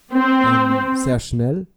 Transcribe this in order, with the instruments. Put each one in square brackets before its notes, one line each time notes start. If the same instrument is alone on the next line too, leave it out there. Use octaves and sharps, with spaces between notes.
[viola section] C4